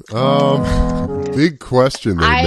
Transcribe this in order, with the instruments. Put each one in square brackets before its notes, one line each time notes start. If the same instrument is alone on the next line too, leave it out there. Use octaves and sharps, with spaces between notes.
[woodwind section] E3 G#3 B3
E2 C#3 F#3 C#4 G#4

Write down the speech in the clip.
Um, big question there, I.